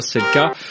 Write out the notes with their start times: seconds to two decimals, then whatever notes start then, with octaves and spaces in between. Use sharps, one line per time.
0.17 C4 G4 A#4